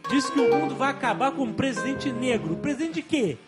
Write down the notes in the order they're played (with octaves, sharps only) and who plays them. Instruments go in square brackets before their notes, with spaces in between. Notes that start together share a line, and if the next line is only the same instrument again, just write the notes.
[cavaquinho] C#5
[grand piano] C4 [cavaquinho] C5
[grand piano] E4 [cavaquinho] C#5
[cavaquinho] A#4
[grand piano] C#3 [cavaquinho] G4
[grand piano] G3
G3
E3
E3
G3
E3
[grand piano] G#3 [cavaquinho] C5
[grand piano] C2
G#3
C#2
G#3